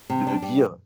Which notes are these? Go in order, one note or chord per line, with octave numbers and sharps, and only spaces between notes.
C3
D4
G3